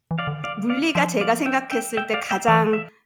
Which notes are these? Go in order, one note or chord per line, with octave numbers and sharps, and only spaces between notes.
E3
D5 F5
D3
D5 F5
D5 F5
F3 C5 E5
D5 F5
E5 G5
E5 G5
E5 G5
D5 F5
E5 G5
E3 D5 F5
E5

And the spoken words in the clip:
물리가 제가 생각했을 때 가장